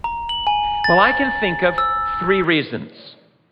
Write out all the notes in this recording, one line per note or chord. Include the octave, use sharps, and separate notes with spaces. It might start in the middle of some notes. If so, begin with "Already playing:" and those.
A#5
F#7
G#5
A6
E6